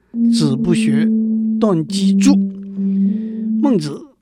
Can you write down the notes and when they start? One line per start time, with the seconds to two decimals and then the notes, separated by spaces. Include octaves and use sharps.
0.15 A#3
0.44 A3
1.89 G3
2.77 G3
3.07 A3